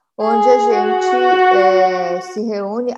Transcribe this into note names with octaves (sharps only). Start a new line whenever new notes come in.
G#4
F#4